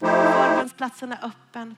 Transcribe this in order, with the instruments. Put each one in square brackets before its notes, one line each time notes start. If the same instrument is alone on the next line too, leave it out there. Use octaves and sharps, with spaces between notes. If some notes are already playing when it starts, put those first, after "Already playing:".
[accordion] F3 A3 D#4 E4 G4 C5